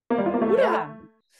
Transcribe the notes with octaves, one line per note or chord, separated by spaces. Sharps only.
A#3
G3
F4
A#3
A3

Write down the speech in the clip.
Hoe dan? Ja.